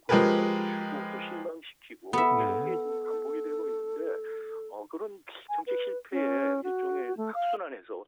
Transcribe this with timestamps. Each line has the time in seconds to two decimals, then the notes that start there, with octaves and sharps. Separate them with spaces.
0.09 F3 G#3 G4 G#4 A#4 B4
2.13 B3 A4 E5
5.49 G#5
5.67 B4
6.12 C#4
6.64 F#4
7.17 A3
7.34 F5